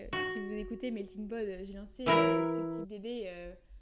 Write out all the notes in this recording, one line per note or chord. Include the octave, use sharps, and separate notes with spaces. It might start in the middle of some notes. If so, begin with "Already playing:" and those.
F#4
E3 E4 A#4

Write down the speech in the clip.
euh, si vous écoutez Melting Pod, j'ai lancé ce petit bébé